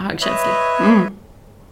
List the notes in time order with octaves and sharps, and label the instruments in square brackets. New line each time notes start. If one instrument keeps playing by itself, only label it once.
[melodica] B4 C#5 D#5 E5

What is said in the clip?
högkänslig. Mm.